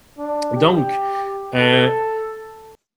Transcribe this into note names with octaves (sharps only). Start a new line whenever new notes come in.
D4
G4
A4